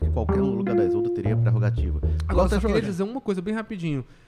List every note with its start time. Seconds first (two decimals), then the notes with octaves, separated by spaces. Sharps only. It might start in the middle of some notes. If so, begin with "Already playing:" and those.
0.02 D#2
0.29 G3
0.67 F4
1.26 A#2
1.78 D2
2.03 D#2
2.32 B1